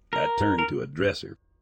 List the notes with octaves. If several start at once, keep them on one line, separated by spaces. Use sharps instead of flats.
A#4
A#4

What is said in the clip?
I turned to address her.